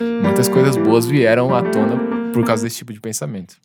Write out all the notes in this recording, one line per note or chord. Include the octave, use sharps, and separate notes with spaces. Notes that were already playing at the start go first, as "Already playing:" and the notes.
Already playing: A#3
G3
G3
E3
F3
G3
G3
A3
C4
A#3
A#3
A#3
A#3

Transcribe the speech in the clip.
Muitas coisas boas vieram à tona por causa desse tipo de pensamento.